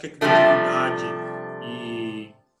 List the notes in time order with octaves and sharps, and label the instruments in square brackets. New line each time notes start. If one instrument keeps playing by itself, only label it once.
[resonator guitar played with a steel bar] C3 F3 G3 A3 D4